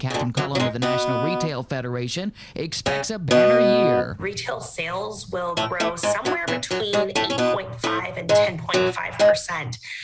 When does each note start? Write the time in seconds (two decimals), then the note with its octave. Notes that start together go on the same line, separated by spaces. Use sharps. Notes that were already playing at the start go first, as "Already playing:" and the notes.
0.10 C#3
0.14 D2 D3
0.37 F#2 F#3
0.55 F#3
0.60 G#2 G#3
0.82 B2 B3
2.86 C#3 C#4
3.31 B2 B3
5.57 A2 A3
5.80 A2 A3
6.03 G#2 G#3
6.25 F#2 F#3
6.48 E2 E3
6.71 F#2 F#3
6.93 G#2 G#3
7.15 A2 A3
7.30 C#4
7.38 B2 B3
7.84 A2 A3
8.29 G#2 G#3
8.74 F#2 F#3
9.19 G#2 G#3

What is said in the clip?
Catherine Cullen of the National Retail Federation expects a banner year. Retail sales will grow somewhere between 8.5 and 10.5 percent,